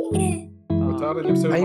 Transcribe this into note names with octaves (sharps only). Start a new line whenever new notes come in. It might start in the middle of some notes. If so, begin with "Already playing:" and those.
Already playing: E4
F#2 E3 G#3
F#2 E3 G#3 E4
F#4
C#3 F#3 E4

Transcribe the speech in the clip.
آه. واتاري اللي مسوي أي